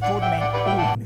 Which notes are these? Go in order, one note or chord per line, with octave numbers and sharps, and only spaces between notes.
D5 F#5
E5 G5
D5 F#5
B4 D5
E5 G5
F#5 A5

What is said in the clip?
voor mijn ogen